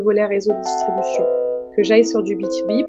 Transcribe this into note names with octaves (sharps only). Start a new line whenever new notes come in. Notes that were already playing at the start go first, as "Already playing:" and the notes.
Already playing: A3 D#4 F#4 A4
C4 F#4 A4 E5 G5
F#5 A5
E5 G5
C5 E5
B4 D#5
C4 E4 A4
C5
D#5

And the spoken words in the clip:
volet réseau de distribution, que j'aille sur du B2B.